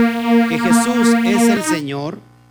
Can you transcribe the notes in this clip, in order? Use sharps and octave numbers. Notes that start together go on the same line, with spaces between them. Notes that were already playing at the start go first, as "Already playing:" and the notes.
Already playing: A#3
A#3
D#4